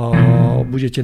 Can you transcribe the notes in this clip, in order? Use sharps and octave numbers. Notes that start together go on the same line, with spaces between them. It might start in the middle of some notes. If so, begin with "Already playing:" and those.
B2 E3 F3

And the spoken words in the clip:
budete